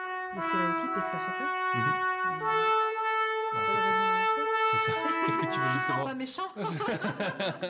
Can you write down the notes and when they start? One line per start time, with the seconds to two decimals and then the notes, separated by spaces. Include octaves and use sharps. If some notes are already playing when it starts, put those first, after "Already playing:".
Already playing: F#4
0.37 E4
0.87 F#4
2.40 A4
2.92 A4
3.42 A4
4.45 A4
4.96 E4
5.46 F#4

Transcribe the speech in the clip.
de stéréotypes et que ça fait peur. Mm-hmm. Mais pas de raison d'avoir peur. C'est ça. Qu'est-ce que tu veux justement Ils sont pas méchants.